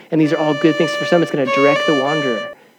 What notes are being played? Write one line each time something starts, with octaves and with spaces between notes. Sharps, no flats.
D5
C#5
D5
D5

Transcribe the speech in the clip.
And these are all good things. For some, it's going to direct the wanderer.